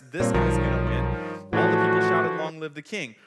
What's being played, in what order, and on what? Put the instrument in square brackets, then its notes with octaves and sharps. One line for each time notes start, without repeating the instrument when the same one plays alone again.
[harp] G2 C#5 [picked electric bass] A#2 [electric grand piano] C4 A#4
[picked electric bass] B1 [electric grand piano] D#3 F3 A#4
[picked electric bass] A2 [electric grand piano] E3 F3 [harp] D4 G#4 A4 [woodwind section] F#4